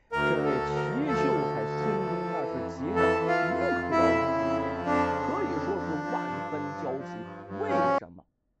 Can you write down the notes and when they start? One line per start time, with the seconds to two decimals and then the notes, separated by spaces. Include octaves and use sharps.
0.12 D2 A#4
0.37 D3
0.45 A4
0.60 D2
0.76 A#4
0.84 F3
1.07 D2 A4
1.32 D3
1.55 D2
1.78 F3
2.03 E3
2.25 E3
2.50 F2
2.73 F2
2.96 E3 A4
3.19 E3
3.27 F4
3.44 F2
3.59 F4
3.68 F2
3.91 F2 E4
4.15 C#3
4.38 F2
4.62 F3
4.85 F2 D4
5.09 C#3
5.33 F2
5.57 F3
5.80 F3
6.04 F3
6.27 G2
6.51 G2
6.75 F3
6.98 F3
7.21 G2
7.46 G2
7.69 F3 C#4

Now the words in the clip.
这位齐秀才心中那是急得无可无不可呀，可以说是万分焦急。为什么